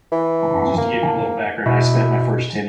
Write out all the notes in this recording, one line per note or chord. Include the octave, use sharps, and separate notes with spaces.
E3
A#3
B2 E4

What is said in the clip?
Just to give you a little background, I spent my first 10